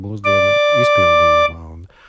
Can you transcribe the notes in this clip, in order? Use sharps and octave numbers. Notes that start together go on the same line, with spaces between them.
D5 D6